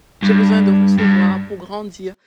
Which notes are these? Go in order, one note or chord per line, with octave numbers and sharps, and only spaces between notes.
G2
G2